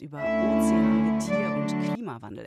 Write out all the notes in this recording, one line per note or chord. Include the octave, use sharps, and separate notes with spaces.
D2 D3 A3 C#4 E4 E5
D3 F#3 A3 D4 D5